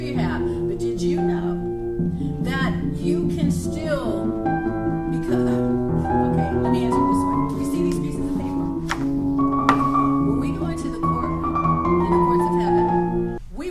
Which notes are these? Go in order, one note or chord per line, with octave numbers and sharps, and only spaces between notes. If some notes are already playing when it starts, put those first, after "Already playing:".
Already playing: B2
E2
A#2
A#2
A#2
F3
F3 G5
F3
A#2
A#2
F2
D3
F2
F2
D3
F3
F2
F2
A2
E3
A2
A2
E3 G5
A2
E3
E3
B2
B2
B2
E2
G5
B2 G#5
E2
G5
B2
A#5
B2
F#2 B5
F#2
D3 C6
F#2
F3
D3
F#2
F#2
E3
E3
C#3
F#2
C#3 C#6
C#6
C#3 D6
D6
C#3 C#6
D6
C#3 C#6
E2
E3
E3
E3
E2 C#6
E3 C6
E3 D6
D6
E2 C#6
F3 C6
A#5
F3
B5
F3
A5
F3
A#2 G#5
A5
F3 G#5
A#2